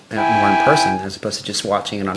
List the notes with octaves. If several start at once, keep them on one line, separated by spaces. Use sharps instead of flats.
E4 G5 G#5